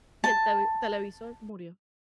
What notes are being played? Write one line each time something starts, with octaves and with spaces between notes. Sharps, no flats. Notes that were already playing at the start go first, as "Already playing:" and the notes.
A5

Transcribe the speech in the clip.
Y el televisor murió.